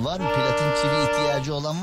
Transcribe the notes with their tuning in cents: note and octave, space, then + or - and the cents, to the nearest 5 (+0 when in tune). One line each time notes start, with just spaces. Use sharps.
D4 +0 A#4 -10